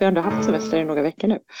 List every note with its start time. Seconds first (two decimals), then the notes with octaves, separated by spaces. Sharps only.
0.23 D#4
0.30 A2
0.38 A3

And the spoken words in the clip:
Vi har ändå haft semester i några veckor nu.